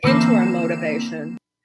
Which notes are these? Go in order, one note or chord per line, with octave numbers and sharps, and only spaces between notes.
D3 E3 A#3 C4 E7